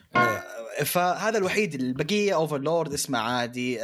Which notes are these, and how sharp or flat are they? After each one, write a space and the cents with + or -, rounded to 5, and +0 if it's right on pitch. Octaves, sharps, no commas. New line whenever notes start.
F4 +40